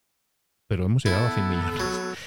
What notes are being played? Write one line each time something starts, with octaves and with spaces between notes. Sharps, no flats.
B3 E4 A4
F#3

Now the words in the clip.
pero hemos llegado a 100 millones.